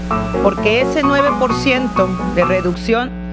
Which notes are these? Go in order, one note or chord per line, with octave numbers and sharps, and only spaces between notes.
A2 D6 E6
F#3 A#3 C#4
A2
F#3 A#3 C#4
B2 C#6 D#6
C#6
G#3 B3 C6 D6
B2 C#6 D#6
G#3 B3
B2 C#6 D#6
G#3 B3
B2 D6 E6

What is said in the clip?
porque ese 9% de reducción